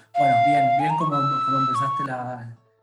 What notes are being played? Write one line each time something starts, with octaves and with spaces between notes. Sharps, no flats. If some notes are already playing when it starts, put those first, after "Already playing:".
F5
G#5
A#5
C#6
E6
C#6